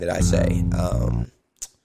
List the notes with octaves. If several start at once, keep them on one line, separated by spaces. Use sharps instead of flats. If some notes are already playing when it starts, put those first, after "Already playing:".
G#1 F2
A#1